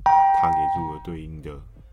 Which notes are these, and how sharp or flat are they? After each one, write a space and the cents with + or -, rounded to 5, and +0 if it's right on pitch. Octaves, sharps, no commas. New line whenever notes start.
G5 +0 A#5 +35